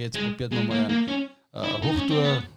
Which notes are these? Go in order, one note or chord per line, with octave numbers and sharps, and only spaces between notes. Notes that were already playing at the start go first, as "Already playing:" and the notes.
G#3
G#3
A#3
A#3
C#4
E4
D#4
C#4
C4
B3